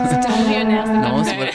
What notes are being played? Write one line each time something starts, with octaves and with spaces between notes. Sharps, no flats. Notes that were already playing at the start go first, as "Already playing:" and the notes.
Already playing: B3
A3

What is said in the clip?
C'était embryonnaire, c'était pas Non, c'est- prêt.